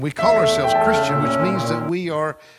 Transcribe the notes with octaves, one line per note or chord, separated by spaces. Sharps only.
E2 E5
A3
E2
E2 G5
A3 A5
F6
C#3
A#2 E6
C#4
A#2
A#2
A#2